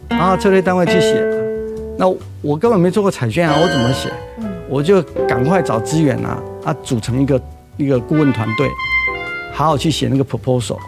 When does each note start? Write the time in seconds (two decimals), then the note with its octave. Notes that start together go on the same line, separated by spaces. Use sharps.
0.11 A#3
0.87 A3
3.47 E2 A#3 D#4 C#5 C6 F#6 G6
5.16 G4 C5
8.13 D4
8.46 C6
8.77 C6
9.14 F5